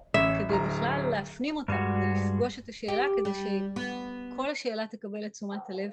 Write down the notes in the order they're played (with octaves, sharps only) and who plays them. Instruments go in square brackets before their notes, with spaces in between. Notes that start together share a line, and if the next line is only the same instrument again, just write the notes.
[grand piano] A1 C#4 [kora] E5
[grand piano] D1 A#5
[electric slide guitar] G2 G3 G#3 F#4
[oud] G4
G3
B3